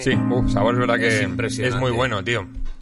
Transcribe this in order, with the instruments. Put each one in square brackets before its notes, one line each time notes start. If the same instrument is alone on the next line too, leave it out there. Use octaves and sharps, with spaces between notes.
[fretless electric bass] A#2 G#3 C4 D4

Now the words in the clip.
Sí, uf, sabor es verdad Es que impresionante. es muy bueno, tío.